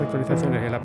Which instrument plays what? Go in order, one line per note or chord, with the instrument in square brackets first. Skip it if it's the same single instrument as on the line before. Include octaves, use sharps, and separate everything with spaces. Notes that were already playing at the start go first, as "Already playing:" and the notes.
Already playing: [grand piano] A#1 A2 E3 G#3
[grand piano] F#1 E2 B2 [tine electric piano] E3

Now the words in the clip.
actualizaciones, el app